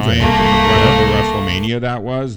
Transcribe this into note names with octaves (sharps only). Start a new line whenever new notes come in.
C2 A3 A#3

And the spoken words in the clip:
Giant in whatever WrestleMania that was.